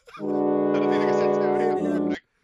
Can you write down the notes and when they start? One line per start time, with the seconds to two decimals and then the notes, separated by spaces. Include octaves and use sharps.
0.19 D3 G#3 D4 F#4 B4
1.77 F#2 F3 G#3 D4 F#4